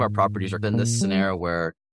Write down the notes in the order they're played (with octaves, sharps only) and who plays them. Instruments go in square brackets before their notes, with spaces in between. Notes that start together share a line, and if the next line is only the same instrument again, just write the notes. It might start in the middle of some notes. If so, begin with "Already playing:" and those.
Already playing: [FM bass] G#2
A#2
G3